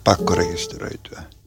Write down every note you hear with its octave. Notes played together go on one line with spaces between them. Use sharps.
F#3 A3 G#4
A4